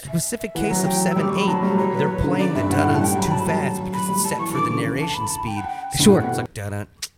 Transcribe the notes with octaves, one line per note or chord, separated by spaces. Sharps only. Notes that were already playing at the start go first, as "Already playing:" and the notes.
E5
E5
E3 F#5
F#3
G5
E6
G3
D6
F#3 C#6
B5
F#3 A5
G3
F#3 C#5
B4
F#3 C#5
C#3 B4
D3
D5
G2 E5
G2 F#5
A2
A5
G3 G5
F#3
B5
F#3 A5
F#3
G3
F#3
F#3
F#3 B5
G3
F#3 A5
E3 C#6
D3 D6
C#3
A5
B5
A5
G5
F#5
G5
G2
A2 F#5
B2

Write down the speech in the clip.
specific case of seven eight, they're playing the dun too fast because it's set for the narration speed. So you- Sure. it's like dun dun